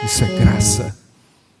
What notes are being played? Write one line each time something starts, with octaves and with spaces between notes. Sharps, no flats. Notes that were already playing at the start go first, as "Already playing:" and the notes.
Already playing: G#4
F#3
G#2 G#3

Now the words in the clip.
Isso é graça.